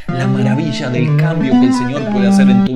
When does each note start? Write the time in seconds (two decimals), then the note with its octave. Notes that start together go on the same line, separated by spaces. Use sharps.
0.08 F3
0.23 G3
0.38 G#3
0.52 A3
0.96 D#3
1.08 D3
1.18 D#3
1.30 E3
1.40 A3
1.51 B3
1.62 C4
1.74 B3
1.96 A3
2.06 G#3
2.17 G3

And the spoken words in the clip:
la maravilla del cambio que el Señor puede hacer en tu